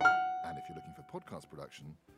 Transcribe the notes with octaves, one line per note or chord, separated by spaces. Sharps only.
F#5 F6